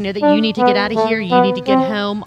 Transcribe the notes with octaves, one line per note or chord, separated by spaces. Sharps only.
D4
B3
A3
B3
C4